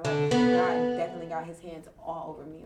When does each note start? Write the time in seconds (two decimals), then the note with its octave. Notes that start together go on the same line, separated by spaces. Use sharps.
0.05 D3
0.31 B3